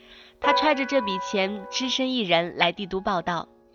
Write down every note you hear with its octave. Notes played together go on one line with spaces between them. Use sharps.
B4 C#5 G5